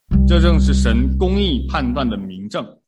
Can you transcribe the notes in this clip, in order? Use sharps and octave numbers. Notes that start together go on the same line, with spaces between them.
C2 G3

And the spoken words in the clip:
这正是神公义判断的明证，